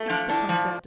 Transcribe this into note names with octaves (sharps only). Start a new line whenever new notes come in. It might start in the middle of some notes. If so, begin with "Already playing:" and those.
Already playing: A3
F3 D4
A2 D4
F3